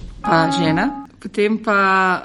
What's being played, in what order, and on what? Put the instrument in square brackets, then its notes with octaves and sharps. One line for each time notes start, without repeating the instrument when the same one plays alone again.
[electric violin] C#4 [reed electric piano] G#5 D#6